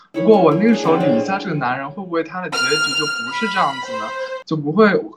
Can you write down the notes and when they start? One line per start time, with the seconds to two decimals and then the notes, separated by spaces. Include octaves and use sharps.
0.14 E4 C#5 B5
0.34 C#4
0.51 A#3
0.69 D4 G#4
0.84 D3 C4 D4 G4
1.00 G#3 C4 C#4 E4
2.54 F6
3.29 B5
3.85 C5